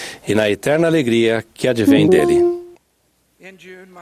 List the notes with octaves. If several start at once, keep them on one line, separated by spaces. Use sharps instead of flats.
C#4
D#3
F#3
F4